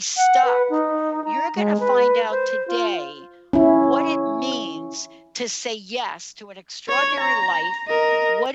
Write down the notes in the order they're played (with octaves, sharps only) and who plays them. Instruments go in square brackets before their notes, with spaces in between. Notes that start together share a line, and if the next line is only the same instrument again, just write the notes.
[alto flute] F#5
B4
D#4
A#5
G#3
B4
C5
F4
[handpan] C#4 E4
[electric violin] C#5
A#5
A#4 D#5